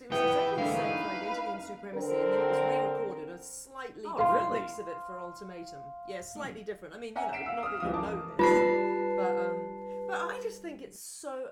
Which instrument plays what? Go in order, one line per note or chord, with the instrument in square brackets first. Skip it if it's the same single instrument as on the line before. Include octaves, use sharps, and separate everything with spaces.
[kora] E3 G#4 F#5 [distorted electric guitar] B3 [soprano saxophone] G5
[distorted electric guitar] B4 E5
[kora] D3 A#3 [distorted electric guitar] G#3 E5 [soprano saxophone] F5
[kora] C#4 D#4 E4 [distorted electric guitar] B4
[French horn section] D3 C4 A#4
[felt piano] F5 C6
[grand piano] E5 F#5 G#5 A#5
B6 C7 D7 E7
F5 E6
D#6 F6
C#2 E3 F3 F5 D#6
A#4 A5 D6
[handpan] G3 [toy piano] F4 [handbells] B4 A5 C7